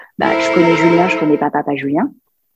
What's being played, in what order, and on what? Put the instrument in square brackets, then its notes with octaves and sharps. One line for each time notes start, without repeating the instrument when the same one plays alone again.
[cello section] E4 A4 A#4 C5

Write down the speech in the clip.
bah, je connais Julien, je ne connais pas papa Julien.